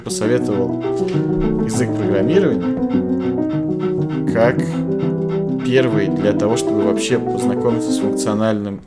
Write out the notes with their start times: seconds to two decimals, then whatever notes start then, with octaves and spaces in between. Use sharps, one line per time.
0.09 F#3
0.24 D#4
0.39 B2
0.54 B2
0.69 E4
0.84 G4
0.99 F#3
1.14 D#3
1.29 F#3
1.44 A3
1.59 A3
1.73 A2
1.88 D#4
2.04 F#3
2.19 D#4
2.33 A4
2.48 C4
2.63 C4
2.78 B3
2.93 F#2
3.08 C4
3.23 B2
3.38 D#4
3.53 D#3
3.68 F#3
3.83 F#3
3.98 D#3
4.13 C3
4.28 F#2
4.43 D#3
4.58 E3
4.72 C4
4.87 G3
5.02 E3
5.17 G3
5.32 G3
5.47 C3
5.62 C3
5.77 E4
5.92 D#3
6.07 B3
6.22 G2
6.37 E4
6.52 G4
6.67 E4
6.82 A3
6.97 A3
7.11 B2
7.26 F#4
7.42 B3
7.56 A4
7.72 D#4
7.86 C4
8.01 G3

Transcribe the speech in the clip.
посоветовал язык программирования как первый для того, чтобы вообще познакомиться с, функциональным,